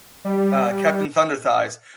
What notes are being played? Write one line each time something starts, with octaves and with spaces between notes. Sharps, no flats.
G3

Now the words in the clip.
uh, Captain Thunder Thighs.